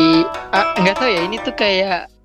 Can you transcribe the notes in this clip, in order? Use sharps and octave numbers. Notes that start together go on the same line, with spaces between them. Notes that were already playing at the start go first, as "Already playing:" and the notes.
Already playing: E4
D4
B2
G3 E4
A#3 D#4
D4 E4
B2 D#4 F4
G3
A#3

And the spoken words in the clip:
ah, nggak tahu ya ini tuh kayak